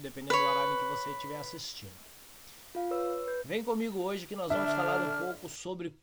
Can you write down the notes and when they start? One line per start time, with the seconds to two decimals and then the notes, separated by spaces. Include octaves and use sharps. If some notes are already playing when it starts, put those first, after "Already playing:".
0.30 B4 C#5
2.75 F4 F5
2.91 B4 C#5 E6
3.27 B4 G6
4.50 D3 D4 E5 F6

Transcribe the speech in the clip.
dependendo do horário em que você estiver assistindo. Vem comigo hoje que nós vamos falar um pouco sobre